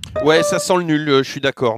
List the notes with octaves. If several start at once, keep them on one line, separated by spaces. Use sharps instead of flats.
D#5
B4
D5